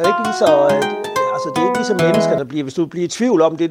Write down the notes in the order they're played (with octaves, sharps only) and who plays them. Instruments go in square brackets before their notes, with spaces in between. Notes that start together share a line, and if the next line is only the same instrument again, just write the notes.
[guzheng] F4
F#4
D#4
G#3
G5
A5
C5
B3
F#5
E3
G#3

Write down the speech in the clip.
jo ikke lige så, øh, altså det er ikke ligesom mennesker, der bliver, hvis du bliver i tvivl om, det